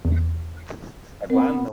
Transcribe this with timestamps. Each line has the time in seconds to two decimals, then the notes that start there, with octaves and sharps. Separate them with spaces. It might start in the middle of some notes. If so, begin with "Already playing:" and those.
0.05 E2
1.30 B3 C4 A#4